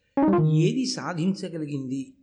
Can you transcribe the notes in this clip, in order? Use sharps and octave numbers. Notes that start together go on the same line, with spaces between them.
C#4
D#4
G3
F4
D#3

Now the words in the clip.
ఏది సాధించగలిగింది?